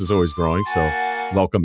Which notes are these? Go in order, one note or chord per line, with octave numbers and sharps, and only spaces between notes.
D6
C6
A#3 F#4 F#5 G#5 A5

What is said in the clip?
is always growing, so welcome